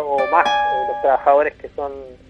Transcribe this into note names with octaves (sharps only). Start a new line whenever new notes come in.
D5
G#5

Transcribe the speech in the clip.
o más eh, los trabajadores que son